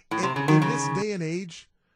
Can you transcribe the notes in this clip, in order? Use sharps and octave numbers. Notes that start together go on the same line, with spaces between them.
A2
C3
C#3
D#3
C#3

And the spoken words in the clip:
And in this day and age,